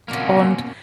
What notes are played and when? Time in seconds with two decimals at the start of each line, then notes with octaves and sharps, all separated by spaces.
0.08 A#3
0.11 B2
0.13 C#4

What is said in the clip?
Und